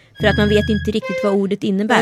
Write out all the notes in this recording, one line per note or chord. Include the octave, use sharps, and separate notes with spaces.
E2 C3 D#3 G#6
C5